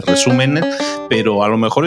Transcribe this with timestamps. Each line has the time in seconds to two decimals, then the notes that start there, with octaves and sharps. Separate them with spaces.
0.07 C#4
0.30 C4
0.62 C#4
0.80 D4
1.13 B4